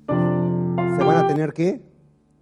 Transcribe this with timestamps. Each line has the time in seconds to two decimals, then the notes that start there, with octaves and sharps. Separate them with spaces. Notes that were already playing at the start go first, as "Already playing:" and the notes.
0.08 F2 C3 F3 D4 D5
0.78 F4 F5
1.01 G4 G5